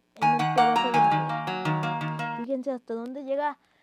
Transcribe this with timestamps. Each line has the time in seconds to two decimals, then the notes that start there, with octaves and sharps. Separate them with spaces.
0.21 D#3 G#5
0.39 D#3 F#5
0.57 A#3 F#5
0.76 F#3 A#5
0.94 D#3 G#5
1.11 D#3
1.29 A#3
1.47 F#3
1.65 D#3
1.83 A#3
2.01 D#3
2.19 A#3